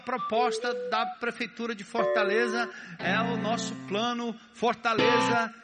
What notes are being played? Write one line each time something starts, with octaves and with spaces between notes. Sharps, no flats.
D6
A4
B4
F#5
F#4 D5 C6 A6
D2 C3 F#3 A3
B1 C4 B4 A5 D6